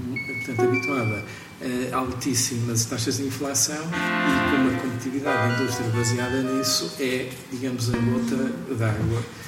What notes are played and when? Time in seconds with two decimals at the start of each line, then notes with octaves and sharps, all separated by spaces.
0.16 C#7
0.59 F#4
0.74 D7
3.91 F3 A3 C4 D4 F4
5.26 G4 B4 D#5 F5
5.49 B4 F6 F#6
5.70 F#4
5.93 A5 C#6
6.18 A5 G6
6.44 D#5
7.94 A#3